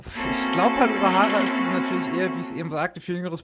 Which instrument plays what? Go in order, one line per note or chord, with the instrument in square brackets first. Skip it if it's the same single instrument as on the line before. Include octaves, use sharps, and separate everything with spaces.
[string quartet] A#3 C4 C#4 E4 F#4 A4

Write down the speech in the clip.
ich glaube halt, Urahara ist so natürlich eher, wie ich es eben sagte, für jüngeres